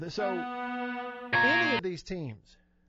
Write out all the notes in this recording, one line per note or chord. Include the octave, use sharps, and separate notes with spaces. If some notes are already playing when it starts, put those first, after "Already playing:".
B3 F#5
A#2 F4 A#5 C#6 G#6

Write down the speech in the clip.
So any of these teams,